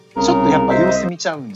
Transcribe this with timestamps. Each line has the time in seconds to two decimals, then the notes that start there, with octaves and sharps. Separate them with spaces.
0.16 C2 C#3 A#4
0.70 C5 D#5 E5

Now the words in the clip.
ちょっとやっぱ様子見ちゃうんだうよ。